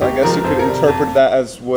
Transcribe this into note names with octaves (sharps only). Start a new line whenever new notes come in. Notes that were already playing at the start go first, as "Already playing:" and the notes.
G#1 G4
G#2 F3 G#3 A#4
F2 C5
A#4
C3 G3
F2